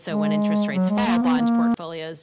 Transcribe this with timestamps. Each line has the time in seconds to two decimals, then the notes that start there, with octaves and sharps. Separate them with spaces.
0.09 G#3
0.74 F#3
0.90 G#3
1.06 A#3
1.22 B3
1.39 A#3